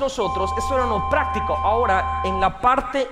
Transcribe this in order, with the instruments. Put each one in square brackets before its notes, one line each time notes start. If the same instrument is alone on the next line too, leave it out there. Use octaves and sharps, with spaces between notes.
[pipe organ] D#2 G5 C6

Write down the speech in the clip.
nosotros, eso era lo práctico, ahora en la parte